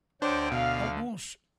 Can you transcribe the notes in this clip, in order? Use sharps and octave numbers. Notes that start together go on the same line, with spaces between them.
D2 D3 D4 C5 C#5 G5 D6
B2 F5